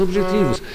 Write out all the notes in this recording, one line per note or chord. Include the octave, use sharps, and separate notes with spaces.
F#3